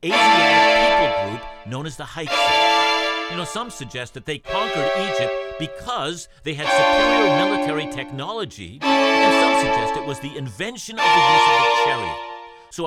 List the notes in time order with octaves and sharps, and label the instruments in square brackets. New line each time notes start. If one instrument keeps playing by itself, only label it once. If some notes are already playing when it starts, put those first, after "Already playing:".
[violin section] A3 E4 A4 D5 F5
E4 A4 D5 F5
G4 C#5 E5
D4 F4 C#5 G5
C#4 E4 A4 D5 A5
F4 A#4 D5 A5